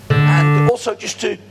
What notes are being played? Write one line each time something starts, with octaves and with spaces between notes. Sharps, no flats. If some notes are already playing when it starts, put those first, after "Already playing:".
D3